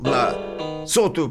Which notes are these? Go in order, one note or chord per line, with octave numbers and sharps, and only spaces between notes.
C#2 G2 G3 A3 B3 F4
D#3 B3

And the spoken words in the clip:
на сотую